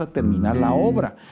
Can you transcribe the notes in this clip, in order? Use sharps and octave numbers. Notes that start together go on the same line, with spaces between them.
F2
C3 F3